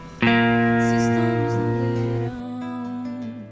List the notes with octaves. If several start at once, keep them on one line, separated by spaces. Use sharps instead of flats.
A#2 A#3